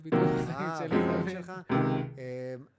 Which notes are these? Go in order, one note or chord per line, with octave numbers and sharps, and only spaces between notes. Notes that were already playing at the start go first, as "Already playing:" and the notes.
C3 D#3 F#3 A#3
F#2 F3 G#3 C4
C#2 C3 D#3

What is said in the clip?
ביטוי בחיים אה, שלי, אתה מבין? שלך? אמ,